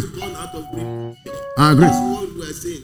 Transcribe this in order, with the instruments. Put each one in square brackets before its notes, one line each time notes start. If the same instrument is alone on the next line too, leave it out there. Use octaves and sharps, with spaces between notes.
[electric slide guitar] F#5
[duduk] A#2
C#5
[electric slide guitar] B3 [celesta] F#5 G5